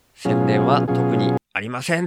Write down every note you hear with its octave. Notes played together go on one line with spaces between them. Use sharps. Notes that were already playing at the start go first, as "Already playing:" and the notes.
B2 F#3 C#4 F4 G#4
B2 F#3 C#4 F4 G#4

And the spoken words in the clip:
宣伝は特にありません。